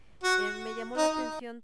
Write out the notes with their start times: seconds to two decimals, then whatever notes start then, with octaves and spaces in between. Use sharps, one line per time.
0.23 F#4
0.97 D#4